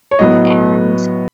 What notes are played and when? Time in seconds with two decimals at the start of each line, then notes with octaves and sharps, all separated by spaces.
0.11 C#5
0.19 A2 F#3 B3 D#5